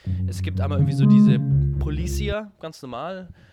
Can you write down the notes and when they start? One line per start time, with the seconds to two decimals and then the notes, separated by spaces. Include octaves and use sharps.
0.07 F#2
0.31 F#2
0.55 F#2
0.79 C#3
1.03 G#3
1.28 C#3
1.52 C#2
1.76 C#2
2.00 C#2